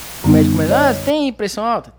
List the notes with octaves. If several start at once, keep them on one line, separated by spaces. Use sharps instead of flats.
F#2 D3 G3 B3 D#4
C#5 D#5